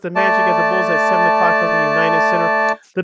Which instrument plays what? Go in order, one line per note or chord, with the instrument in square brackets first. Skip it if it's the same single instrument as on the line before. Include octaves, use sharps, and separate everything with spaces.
[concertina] A3 D5 A5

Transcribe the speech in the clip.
the Magic at the Bulls at seven o'clock from the United Center. The